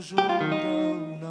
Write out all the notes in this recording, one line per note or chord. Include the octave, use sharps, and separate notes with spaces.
G4
F4
D#3
D#4